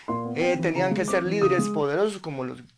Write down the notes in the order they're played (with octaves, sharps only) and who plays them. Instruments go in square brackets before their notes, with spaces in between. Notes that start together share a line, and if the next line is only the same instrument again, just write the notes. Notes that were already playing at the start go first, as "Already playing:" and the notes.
[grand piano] A#2 C6
B3
C4 G5
E3
C#3 A#5
G#3
C4 D6
E3
C#3 D#6
G#3